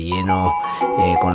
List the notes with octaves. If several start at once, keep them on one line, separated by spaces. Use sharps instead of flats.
B5
G#5
B5
C#6
C#4 F#4 B4 G#5
G#5
F#5